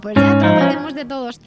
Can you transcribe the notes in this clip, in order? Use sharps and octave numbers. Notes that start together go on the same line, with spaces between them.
G#2 C#4
F3 D#4
C#4